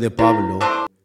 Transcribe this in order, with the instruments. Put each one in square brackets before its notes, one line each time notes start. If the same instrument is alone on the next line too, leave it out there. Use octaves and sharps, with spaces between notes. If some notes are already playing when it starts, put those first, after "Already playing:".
[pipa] D#3 [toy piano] E4 B4
[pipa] A3 D4 C5 [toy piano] E6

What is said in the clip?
de Pablo,